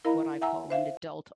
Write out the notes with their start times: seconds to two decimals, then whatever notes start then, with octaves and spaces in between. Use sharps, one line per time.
0.05 E4 A#4 D#5 F5 A#5 B5
0.41 E5 F#5 G#5 A#5 E6
0.70 C5 E5 F5